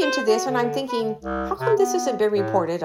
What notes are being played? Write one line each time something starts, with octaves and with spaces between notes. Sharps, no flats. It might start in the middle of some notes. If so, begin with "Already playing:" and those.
C5
F#4
D3
B4
D3
C2
C3
B3
A2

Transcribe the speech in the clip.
into this and I'm thinking, how come this hasn't been reported